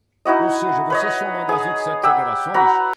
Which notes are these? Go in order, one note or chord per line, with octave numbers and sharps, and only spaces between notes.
D#4 E4 F#4 D#5
B4 C#5 D#5
G#4 D#6
G4 F#5 E6
F#4 B4 A#5 B5